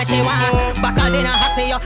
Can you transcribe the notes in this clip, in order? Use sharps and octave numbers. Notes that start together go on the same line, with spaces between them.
B2
C3
B3
G2
F3
G#5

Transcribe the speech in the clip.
say she want backers in a for you,